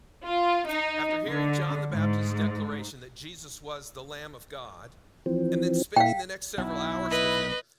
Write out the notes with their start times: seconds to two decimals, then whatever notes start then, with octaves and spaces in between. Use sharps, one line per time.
0.25 F4
0.67 D#4
1.26 D3
1.92 G#2
5.26 E3 F3 C4
5.96 A#2 E4 F5 G5
6.58 B1 E4
7.11 B4 D#5